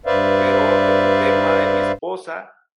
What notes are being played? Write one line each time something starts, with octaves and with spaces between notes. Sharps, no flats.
G2 B4 C5 D5 E5 F5